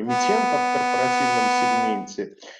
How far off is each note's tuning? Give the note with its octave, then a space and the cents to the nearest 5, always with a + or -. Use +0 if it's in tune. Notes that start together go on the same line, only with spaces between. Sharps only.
B3 +5